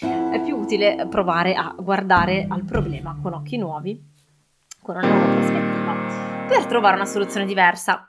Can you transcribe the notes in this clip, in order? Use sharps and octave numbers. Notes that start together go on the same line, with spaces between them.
F2 E4 F#5
E3 G3
D3
A#2 D#3 G3 C4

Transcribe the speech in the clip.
È più utile provare a guardare al problema con occhi nuovi, con una nuova prospettiva per trovare una soluzione diversa.